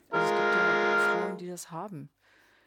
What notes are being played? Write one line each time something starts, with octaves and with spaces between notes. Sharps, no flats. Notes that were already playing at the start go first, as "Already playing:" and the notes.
G#3 F4 A#4